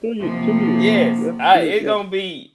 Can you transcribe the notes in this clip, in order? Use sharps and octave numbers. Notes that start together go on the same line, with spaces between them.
C3 F3 A#3 B3